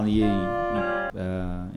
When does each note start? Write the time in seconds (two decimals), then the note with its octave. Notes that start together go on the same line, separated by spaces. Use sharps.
0.22 F4 D5 F5 C6
0.76 G3 C#4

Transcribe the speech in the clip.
ali em, em, eh,